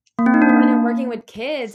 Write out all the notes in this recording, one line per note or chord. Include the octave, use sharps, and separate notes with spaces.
A#3
C4
D#4
D4
A#3